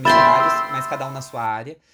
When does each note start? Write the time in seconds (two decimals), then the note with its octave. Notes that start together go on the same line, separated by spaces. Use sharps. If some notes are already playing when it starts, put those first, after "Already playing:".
0.05 E5 G5 B5 C6 A6
0.40 E6